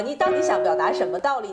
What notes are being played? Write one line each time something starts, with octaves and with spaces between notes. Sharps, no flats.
D#5
F#4
D#5